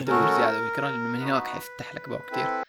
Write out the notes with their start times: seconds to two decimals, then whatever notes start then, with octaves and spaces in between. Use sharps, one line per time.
0.07 A3 C#4 F#4 A4 A#4
1.19 B3 D#4 F#4 B4
2.31 C4 E4 A4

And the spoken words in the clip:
يدور زيادة ويقرأ لأنه من هناك حيفتح لك ابواب كثير